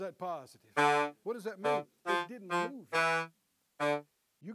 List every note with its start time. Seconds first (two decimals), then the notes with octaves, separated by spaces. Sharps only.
0.77 D3
1.63 D3
2.06 F3
2.50 F3
2.93 E3
3.80 D3